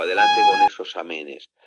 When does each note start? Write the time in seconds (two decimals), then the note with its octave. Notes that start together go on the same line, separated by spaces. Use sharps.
0.19 G#5